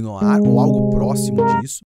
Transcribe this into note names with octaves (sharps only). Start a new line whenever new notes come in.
G#3
C3
A#4